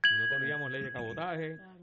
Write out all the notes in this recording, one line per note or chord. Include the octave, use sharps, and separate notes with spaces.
G#6 F#7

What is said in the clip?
Y no tendríamos ley de cabotaje Claro.